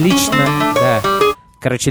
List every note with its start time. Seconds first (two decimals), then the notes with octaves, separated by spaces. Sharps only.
0.10 C#4
0.32 C4
0.46 D3
0.60 A3
0.76 C#5
1.04 G3
1.21 G#4